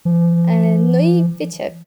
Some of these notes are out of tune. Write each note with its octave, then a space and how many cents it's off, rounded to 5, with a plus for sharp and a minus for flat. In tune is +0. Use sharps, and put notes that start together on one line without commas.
F3 -45